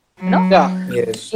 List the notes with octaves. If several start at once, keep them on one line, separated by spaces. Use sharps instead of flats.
F#3